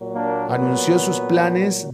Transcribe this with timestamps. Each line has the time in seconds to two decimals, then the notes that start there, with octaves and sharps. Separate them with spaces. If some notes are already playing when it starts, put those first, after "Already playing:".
Already playing: A#2 F#3
0.15 A#3 D4
0.49 B3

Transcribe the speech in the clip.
anunció sus planes